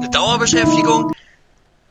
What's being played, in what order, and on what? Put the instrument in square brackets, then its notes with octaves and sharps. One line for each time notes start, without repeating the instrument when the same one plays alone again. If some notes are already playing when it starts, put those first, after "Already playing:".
Already playing: [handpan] B3
D#3 G#3
E4
C#3 E3 A#3 D#4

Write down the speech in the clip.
eine Dauerbeschäftigung.